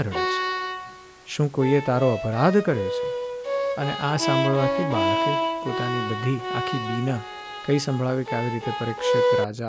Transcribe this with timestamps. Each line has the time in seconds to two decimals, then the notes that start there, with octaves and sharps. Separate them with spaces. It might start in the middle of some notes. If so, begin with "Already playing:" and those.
0.13 F#4
1.60 A4
1.97 E5
2.35 D#5
2.71 B4
3.46 C#5
3.83 G#4
4.20 E4
4.56 C#4
4.93 E4
5.67 F#4
6.41 F#4
7.15 G#4
8.26 A4
8.63 G#4
9.00 B4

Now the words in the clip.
રડે છે? શું કોઈએ તારો અપરાધ કર્યો છે? અને આ સાંભળવાથી બાળકે પોતાની બધી આખી બીના કઈ સંભળાવી કે આવી રીતે પરીક્ષિત રાજા